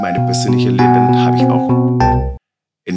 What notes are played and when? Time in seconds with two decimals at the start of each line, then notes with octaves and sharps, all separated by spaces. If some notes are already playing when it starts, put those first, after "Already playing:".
Already playing: F5 G5
0.18 B2
0.48 B2
0.79 B2 F#5 G#5
1.09 B2
1.40 C4
1.70 B2
2.00 C2 G5 A5